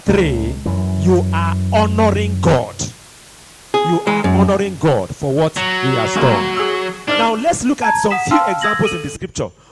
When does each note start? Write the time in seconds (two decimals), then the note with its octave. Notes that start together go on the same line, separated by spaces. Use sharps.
0.09 C#2
0.66 F#2 E3
3.74 G#4
4.07 G#3
4.24 F#2
5.57 F#3
6.16 G3 G#3 A#3
6.57 G#4 E6
7.08 G#2 D4 D5 F6
7.82 A5 A#5 G#6
8.10 F#5 D#6 B6 E7
8.31 F5 G5 A5 C6 E6 F6
8.61 D#6 E6 G#6 A#6 F#7
8.84 A4 D#7 F#7